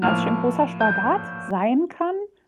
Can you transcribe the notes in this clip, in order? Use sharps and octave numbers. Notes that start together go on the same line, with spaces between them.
A2 F3 A#3 F6
G6